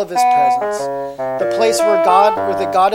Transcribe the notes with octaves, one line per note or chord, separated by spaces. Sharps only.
B3
G#3
C#3
C3
A#2
E4
A4
G2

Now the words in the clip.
of his presence the place where God, where the God